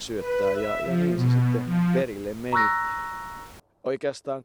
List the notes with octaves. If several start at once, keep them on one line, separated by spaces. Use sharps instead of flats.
B4
E5
F3
B2
F3
A#5 C#6 E6 F#6 A#6